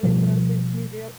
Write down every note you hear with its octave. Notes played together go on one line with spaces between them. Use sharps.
B2 F3 G3